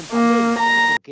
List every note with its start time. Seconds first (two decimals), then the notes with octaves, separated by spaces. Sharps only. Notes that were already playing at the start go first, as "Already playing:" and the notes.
0.13 A#3
0.59 A#5